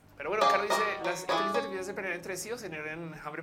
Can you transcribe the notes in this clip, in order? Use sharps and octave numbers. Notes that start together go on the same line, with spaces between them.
C#4 D#4 G4 G#4 F5
G3 F#4 A4 A#4 D#5
F#3
D4 E4 G#4 A4 C#5
C#4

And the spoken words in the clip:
Pero bueno, Caro dice las inteligencias artificiales se pelean entre sí o se generan hambre